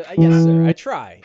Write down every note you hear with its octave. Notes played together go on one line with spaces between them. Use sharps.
E3